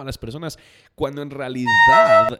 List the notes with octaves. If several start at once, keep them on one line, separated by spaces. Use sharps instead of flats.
A#5
E5
E5